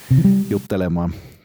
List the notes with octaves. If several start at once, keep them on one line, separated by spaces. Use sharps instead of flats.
C3
E3
G3